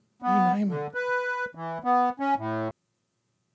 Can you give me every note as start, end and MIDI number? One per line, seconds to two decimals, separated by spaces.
0.22 0.52 59
0.69 0.87 50
0.94 1.45 71
1.55 1.78 52
1.84 2.09 59
2.20 2.34 61
2.38 2.68 45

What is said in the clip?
you name it.